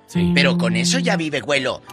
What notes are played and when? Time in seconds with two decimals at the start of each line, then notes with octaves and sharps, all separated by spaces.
0.15 F3